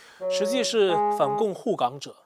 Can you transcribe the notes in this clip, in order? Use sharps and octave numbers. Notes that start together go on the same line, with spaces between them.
F#3
G#3
G#3